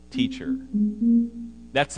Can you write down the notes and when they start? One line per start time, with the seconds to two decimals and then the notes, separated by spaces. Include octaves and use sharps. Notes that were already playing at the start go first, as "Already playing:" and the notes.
0.15 C4
0.44 C4
0.73 G#3
1.01 A#3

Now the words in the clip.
teacher. That's